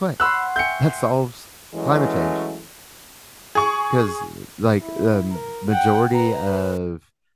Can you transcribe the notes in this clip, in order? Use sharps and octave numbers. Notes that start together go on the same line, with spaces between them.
C#5 F#5 B5 C6 E6 F#6
E5 G5 G#5 G6 C#7
E3 F#3 G#3 A3 C#4
G#4 C#6
E4
A#4
F#5 G5
B4 A#5
B4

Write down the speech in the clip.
what? That solves climate change because like the majority of